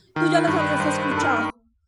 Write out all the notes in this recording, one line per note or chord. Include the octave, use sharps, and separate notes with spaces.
D#3 A#4
B4
G2
B4
G2 C5
B4
G2
A4
A#4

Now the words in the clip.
tú ya las habías escuchado.